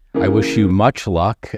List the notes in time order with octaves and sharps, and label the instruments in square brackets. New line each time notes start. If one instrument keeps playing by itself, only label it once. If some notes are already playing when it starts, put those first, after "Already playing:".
[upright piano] C#3 E3 A#3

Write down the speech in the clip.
I wish you much luck.